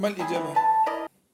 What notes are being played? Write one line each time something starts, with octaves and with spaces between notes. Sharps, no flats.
C3 E4 G#4
E3
B4 A5
E4 A#4 D5 D#5